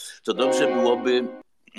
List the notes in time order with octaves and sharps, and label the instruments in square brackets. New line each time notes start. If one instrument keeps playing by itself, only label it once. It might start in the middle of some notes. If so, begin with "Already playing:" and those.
[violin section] C4 D#4 F#4 C5